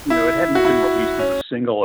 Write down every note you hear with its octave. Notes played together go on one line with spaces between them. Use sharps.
E4
F#4
E4
C#4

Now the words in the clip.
you know it hadn't been released as a single.